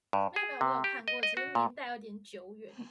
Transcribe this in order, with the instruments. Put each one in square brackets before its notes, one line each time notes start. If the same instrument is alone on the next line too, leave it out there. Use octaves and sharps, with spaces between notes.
[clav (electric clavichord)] G2
G#4
C3
G4
D#5
D#5
F#4
A#2